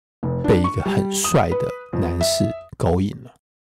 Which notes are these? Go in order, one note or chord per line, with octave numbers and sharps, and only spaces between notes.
F1
D4
C#6
G3
D#6
B4
F2
E5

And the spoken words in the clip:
被一个很帅的男士勾引了，